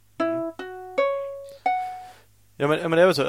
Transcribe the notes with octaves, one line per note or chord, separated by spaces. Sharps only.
E4
F#4
C#5
F#5